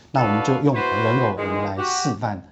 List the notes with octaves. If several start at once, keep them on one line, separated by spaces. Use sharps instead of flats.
F#3 D4 F#4 A4 B4 F5
B3 E4 F#4 B4 C5
A#2 D#3 E3 G#3
F#4 G4